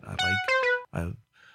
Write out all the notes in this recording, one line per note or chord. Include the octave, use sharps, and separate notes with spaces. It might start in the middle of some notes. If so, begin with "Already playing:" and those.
F#5
C5
B4